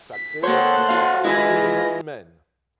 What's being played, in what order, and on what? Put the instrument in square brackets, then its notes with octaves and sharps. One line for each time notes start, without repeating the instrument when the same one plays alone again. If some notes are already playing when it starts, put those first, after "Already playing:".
[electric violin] B6
[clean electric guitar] A#3 C#5 [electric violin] A4 F#5 [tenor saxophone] C5
[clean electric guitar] F#4 F5
[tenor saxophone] G#3 [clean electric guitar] E4 B4 G#5 [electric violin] F4 A#6